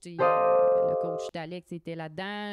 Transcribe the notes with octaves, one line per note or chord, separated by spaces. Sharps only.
G4 A4 C5 D5 D#5 F5